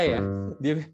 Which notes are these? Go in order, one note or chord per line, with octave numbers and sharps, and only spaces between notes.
F2
A#2
G2